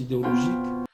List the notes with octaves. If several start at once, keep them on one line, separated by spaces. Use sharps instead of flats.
B2 C4 F4